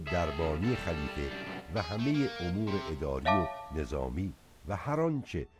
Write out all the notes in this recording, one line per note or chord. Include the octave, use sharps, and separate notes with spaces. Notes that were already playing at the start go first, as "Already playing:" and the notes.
G#4 E5 A5
C#3 F3
C2 G3 A4
F#2 D4
B1 G2
G#4
A3
A#3
C3
C#5 E5 F5 A5 D6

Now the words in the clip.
دربانی خلیفه و همه امور اداری و نظامی و هر آنچه